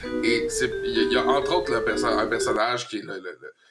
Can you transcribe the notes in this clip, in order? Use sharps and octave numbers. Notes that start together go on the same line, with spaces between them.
B3 D#4 F#4 B4
A#4
A4
G4
B3 D#4 F#4 G4
G4
G#4
A4
B3 D#4 F#4 G#4
G4
F#4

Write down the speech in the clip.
et il y, a entre autres le un personnage qui est le, le,